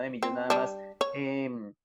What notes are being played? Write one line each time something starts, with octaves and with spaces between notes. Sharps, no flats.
C4
G3 D4
C#5